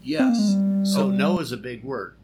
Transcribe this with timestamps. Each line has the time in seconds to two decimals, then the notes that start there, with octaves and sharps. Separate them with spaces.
0.19 C4
0.29 A#3
0.39 G#3
0.48 G3